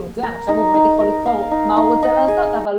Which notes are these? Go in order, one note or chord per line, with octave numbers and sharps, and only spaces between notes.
A#4
D#4
D#4
A#4
F5
D#4
D#4
D#4
G#4